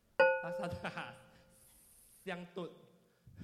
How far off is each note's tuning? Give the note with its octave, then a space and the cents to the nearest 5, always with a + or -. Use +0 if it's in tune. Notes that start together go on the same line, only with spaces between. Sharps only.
C5 +10 A5 +0